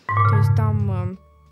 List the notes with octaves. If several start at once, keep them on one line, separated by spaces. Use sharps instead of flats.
G#2
A#2
C#3
F2